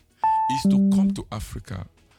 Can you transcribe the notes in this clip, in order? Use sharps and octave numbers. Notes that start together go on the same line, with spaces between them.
A5
G3